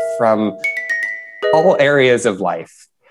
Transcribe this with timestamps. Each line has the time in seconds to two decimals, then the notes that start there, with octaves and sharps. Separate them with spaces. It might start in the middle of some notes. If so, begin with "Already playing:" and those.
Already playing: A#4 E5
0.64 C#7
0.77 B6
0.90 A#6
1.03 B6
1.43 G#4 B4 D#5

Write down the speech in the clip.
from all areas of life.